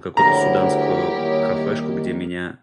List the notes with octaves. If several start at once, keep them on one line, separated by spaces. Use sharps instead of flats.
D2 F#3 G3 E4 G4 A#4 A#5
D#2 G3 D#4 C#5